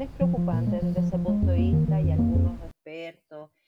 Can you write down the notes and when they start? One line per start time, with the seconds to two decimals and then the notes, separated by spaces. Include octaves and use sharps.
0.21 F3
0.37 F3
0.53 A#2
0.67 G#3
0.82 F3
0.97 F3
1.13 F3
1.28 G#3
1.42 F2
1.58 A#3
1.73 D#3
1.88 D#3
2.04 F2
2.19 A#3
2.34 F2